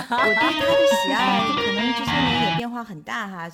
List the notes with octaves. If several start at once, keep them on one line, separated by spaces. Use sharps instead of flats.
E5
D#4
C#5
A#5
G3
D4
A#4
A#3
E2
E3